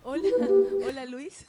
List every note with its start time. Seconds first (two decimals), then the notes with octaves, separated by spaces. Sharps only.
0.14 E4
0.23 G4
0.31 B4
0.39 A#3
0.47 G4